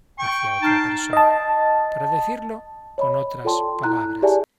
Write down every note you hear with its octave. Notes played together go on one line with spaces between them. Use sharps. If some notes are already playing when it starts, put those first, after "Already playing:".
G5 C#6
D#4 A5 A#5 F6 C7
D#5 A5
C#5 D#5 B5
F4 A4 D5 G5 A5 C6
E4 A#5 F#6
G4 G#4 D5 E5 G#5 A5